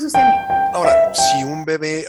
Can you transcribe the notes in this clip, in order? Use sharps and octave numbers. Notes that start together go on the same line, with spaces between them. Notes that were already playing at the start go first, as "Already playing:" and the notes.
G5
G5
E5
G5